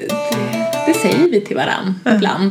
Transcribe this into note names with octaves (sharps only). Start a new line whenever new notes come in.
D4
B2
E4
D4
A4
D#3